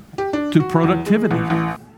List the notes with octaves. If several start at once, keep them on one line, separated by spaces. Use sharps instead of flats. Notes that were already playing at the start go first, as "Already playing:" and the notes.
G4
D4
F#4
E2
G#3
A1
A1